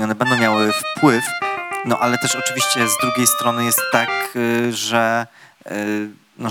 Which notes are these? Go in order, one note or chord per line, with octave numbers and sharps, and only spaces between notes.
A5
F5
D#5
D#5
D#5
F5
A5
F5
G4 D#5
F4
G4
A4
F5
C5
D5 G5
D5 C6
D#5 D6
D5 D#6
C5 F6
A#4 G5
G4 F5